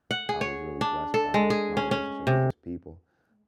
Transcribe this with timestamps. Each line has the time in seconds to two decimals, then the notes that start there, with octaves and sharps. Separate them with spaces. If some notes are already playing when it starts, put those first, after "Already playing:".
0.11 F#5
0.29 G#4
0.41 C#5
0.81 D4
1.14 A4
1.34 G#3
1.50 G#4
1.77 C#4
1.91 C#4
2.27 C3